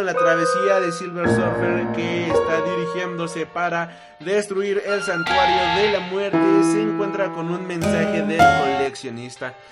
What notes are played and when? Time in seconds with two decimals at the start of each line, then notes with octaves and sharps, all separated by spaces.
0.14 B4 C5 D#6
1.24 A1 A#2 G#6
2.30 A#4 C#5
4.88 F6
5.27 G4 A#4 F5 G#5 A5
6.33 E3
7.81 G3 G#3
8.39 C#4 F#4 A4 F5